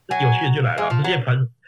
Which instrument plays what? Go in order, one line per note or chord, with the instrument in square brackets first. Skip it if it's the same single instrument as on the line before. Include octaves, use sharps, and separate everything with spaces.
[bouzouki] F#3 [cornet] G#5
[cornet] F5
[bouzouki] G#3
F3
F#3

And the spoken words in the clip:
有趣的就来了，这些反